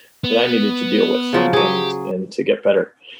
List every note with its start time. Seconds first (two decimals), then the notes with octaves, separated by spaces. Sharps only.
0.24 B3
1.33 C#3 F3 F#3
1.53 F#3 G4 G#4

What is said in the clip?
that I needed to deal with and and to get better.